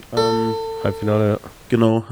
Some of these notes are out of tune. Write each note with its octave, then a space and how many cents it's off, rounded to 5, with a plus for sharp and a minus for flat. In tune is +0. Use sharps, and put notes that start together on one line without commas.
A4 +30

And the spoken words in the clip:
ähm, Halbfinale, ja. genau,